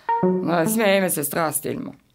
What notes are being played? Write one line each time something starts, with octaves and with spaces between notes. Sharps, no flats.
A#4
F#3
A3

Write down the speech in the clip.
no siis me jäime sellest rahast ilma